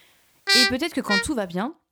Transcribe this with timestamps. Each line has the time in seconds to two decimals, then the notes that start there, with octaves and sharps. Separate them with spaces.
0.48 G4
1.10 A#4